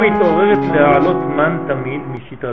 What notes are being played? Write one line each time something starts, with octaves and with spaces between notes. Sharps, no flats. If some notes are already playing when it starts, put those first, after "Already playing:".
Already playing: G#3
G#4
G#4
C#3
E3
F#4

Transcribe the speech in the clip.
מתעוררת להעלות מן תמיד משיטרא